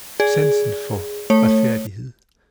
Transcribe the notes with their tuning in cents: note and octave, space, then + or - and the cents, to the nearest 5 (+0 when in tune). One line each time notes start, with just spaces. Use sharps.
G#4 +0 D5 -20
A3 +10 C#5 -20